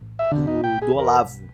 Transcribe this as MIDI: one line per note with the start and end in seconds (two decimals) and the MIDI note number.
0.19 0.31 76
0.31 0.46 50
0.47 0.61 63
0.64 0.79 79
0.82 0.92 68
0.99 1.17 70